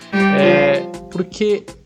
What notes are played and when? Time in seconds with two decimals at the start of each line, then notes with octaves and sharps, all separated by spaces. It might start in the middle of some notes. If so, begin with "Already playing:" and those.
0.13 G3 G4
0.41 F3 F4